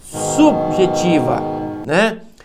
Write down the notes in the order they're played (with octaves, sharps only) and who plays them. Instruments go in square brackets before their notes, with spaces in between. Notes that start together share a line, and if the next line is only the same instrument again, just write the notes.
[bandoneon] G#2 B2 D#3